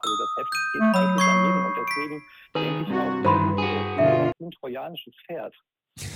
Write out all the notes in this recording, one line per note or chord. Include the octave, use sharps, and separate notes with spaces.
D#6 E6
G6 D#7
A3
F#3 B5 E6
C#6 G#6 C7
B6 D7
D#3 G#4 B4
G2 C3 G3 F#4
G2 D#3 E3 C5 B5 C6
F#4 G#4
B2 D3 F4 E5